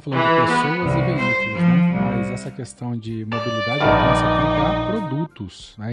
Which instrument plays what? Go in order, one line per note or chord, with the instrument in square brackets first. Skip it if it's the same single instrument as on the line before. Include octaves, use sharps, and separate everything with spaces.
[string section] E3
B3
C2
C5
F3
C2
[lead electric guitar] D5
[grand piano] A#1 D#5 F6 [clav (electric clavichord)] E2 G2 [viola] D#4